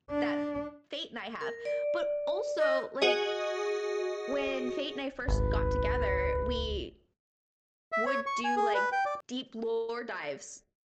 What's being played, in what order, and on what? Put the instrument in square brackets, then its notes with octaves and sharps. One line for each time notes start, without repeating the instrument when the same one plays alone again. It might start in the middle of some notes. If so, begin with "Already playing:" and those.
[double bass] D4
[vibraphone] A#4
D5
[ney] D#5
[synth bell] F#4 G#4 D#5
[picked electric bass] D#1 C#2 [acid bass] G#1 [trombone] B4
[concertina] E5
C#5
C#6
G#5
G#4
B4
G5
D5